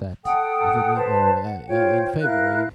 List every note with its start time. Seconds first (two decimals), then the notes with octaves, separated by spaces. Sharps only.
0.25 A4 F#5 G5 D#6
0.97 B4 C5 A5
1.43 F#5
1.69 F4 C5 C#5 G5
2.22 E4 A#4 F5 F#6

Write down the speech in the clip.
that, even if or uh, in favor. If